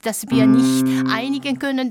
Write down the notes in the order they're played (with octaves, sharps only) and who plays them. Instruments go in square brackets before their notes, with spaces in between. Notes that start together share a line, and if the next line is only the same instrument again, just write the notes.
[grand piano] C3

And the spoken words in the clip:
dass wir nicht einigen können,